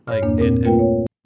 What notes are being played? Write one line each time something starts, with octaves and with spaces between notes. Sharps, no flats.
G2 C#5 F6
E2 A#2 A#3 D4
A#2 C4 A#4
A3 A#3 F4 A#4 B4 G5
C#5